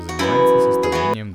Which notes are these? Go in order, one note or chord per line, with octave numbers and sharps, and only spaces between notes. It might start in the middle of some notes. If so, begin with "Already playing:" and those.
Already playing: D#4
F#4
F#2 E3 B3 E4
G#4
E3 B3 F#4